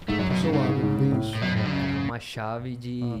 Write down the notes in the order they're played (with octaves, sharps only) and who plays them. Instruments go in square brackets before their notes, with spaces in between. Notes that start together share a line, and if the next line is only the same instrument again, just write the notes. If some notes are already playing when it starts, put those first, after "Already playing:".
[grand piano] G#2 [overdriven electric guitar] A3
[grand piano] F#2 [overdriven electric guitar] F#3
[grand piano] F#2 [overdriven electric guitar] B2
[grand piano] G#2 [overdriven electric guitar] C#3
[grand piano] G#2 [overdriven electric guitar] C#3
[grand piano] G#2
G#2
G#2
A2
[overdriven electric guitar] A2
[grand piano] F#2 [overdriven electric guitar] B2
[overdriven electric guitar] A2
D3
C#3